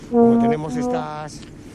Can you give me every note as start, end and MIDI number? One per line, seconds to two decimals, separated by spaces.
0.13 0.50 58
0.69 1.00 59